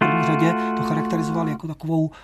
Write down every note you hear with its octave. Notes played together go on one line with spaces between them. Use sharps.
A3 F4 F#4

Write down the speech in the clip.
první řadě to charakterizoval jako takovou